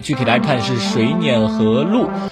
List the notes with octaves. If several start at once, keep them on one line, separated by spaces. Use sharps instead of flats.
C4
A#3
A3
G3
A3
G3
G3
F3
G3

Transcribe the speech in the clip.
具体来看是水碾河路，